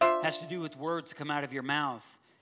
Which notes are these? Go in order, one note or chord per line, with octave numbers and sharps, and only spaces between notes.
D4 F4 C5 E5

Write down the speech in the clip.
has to do with words that come out of your mouth.